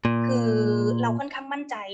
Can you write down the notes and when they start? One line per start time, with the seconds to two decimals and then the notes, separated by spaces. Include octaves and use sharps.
0.05 A#2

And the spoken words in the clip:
คือเราค่อนข้างมั่นใจ